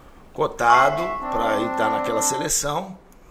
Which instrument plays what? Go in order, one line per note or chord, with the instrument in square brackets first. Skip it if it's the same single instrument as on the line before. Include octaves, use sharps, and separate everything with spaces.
[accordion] G#2 E5 [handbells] C#6 C7
[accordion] C4 D4